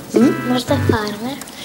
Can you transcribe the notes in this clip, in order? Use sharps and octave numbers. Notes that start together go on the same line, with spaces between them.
C3 E4
G2 B2 D3